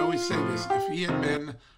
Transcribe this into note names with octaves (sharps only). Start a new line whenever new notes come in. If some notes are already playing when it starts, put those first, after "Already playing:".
Already playing: F4
A2 F3
G4
F2 C3 D#3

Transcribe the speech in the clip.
always say this if he had been